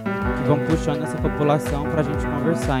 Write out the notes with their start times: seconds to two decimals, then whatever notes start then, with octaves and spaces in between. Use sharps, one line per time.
0.06 G3
0.25 B2
0.44 B3
0.65 B3
0.85 B3
1.04 B2
1.24 G3
1.45 B3
1.65 B3
1.85 B2
2.05 G3
2.24 B2
2.44 A2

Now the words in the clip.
que vão puxando essa população para a gente conversar.